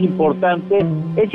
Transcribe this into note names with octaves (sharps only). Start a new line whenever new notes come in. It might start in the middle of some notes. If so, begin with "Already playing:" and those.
Already playing: F#3
E3
D#3
E3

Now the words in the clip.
importante, es